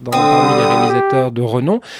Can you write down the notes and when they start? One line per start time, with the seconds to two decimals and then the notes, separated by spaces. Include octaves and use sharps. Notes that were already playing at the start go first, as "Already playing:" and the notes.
0.12 D3 C4 D#6
0.41 G3
0.89 G4